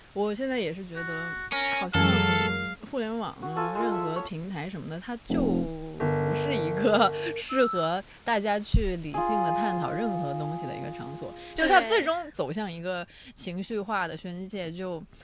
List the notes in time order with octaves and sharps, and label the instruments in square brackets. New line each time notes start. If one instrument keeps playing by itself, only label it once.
[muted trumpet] F#4
[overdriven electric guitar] C#4 [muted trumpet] A#4
[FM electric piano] F#2 E3 A#4 [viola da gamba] F#3 G#3 [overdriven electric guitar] A4 [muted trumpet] F5
[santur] F#4
F4 A4 G#5
G#3 F4
A4 E5
C#5
[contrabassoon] F1
[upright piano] G1 [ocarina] A#4
[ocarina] E6
[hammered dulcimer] F4 G#4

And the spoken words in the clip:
我现在也是觉得，好像互联网任何平台什么的，它就不是一个 适合大家去理性的探讨任何东西的一个场所。就它最终走向一个情绪化的宣泄，就